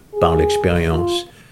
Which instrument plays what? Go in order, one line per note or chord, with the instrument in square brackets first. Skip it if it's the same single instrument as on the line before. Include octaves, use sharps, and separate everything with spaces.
[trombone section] G#4
F4